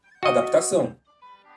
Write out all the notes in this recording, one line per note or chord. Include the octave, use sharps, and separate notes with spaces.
F#4 D#5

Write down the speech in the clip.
adaptação.